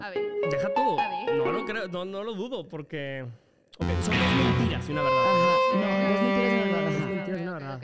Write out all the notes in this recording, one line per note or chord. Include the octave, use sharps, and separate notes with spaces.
G#4
C#5
A5
G#5
A#4
F#4
F2
B1 B2
C5
G3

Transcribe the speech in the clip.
A ver. Deja tú. A ver. No lo creo, no, no lo dudo porque. Ok, son dos mentiras y una verdad. Ajá. No, dos mentiras y una verdad. Dos mentiras y una verdad.